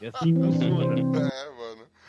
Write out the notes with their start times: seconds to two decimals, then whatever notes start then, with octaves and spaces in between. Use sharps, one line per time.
0.21 E3
0.36 C4
0.49 D4
0.65 C3
0.81 C5
0.96 C4
1.16 F#3